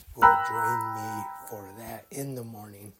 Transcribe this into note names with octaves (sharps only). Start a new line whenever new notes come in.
G5 A#5 B5 E6 F#6